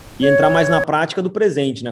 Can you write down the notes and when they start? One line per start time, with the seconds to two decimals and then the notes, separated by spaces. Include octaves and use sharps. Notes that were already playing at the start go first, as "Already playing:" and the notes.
0.23 C#5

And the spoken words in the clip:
e entrar mais na prática do presente, né?